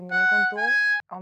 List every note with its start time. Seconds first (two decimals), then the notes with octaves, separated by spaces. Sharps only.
0.11 F#5
0.57 G#5